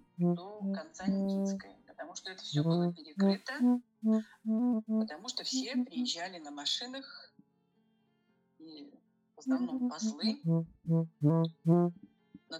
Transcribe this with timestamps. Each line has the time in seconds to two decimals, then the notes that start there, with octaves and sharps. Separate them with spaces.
0.18 F3
0.61 G3
1.03 G3
2.53 D3
2.64 E3
2.74 F3
3.18 G3
3.60 B3
4.03 A3
4.45 A3
4.59 B3
4.73 A3
4.88 A3
5.52 C4
5.74 B3
5.95 B3
9.47 C4
9.58 B3
9.71 C4
9.79 B3
10.01 A3
10.22 A3
10.44 E3
10.87 E3
11.21 D3
11.30 E3
11.65 E3
11.72 F3